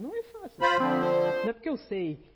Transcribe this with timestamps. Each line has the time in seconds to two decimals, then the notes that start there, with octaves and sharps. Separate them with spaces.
0.62 F4 C5 B5
0.80 D3 F3 C4
1.03 C5